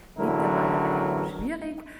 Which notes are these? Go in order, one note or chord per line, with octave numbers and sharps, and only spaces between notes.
A1 E2 D3 F#3 E4 A#4